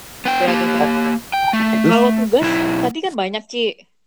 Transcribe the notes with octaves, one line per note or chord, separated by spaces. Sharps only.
B3 G5
A#3 G4
G5
A3
B1 E4